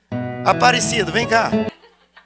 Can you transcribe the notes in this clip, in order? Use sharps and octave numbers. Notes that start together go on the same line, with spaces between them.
B2
E3
D2
C#5
A3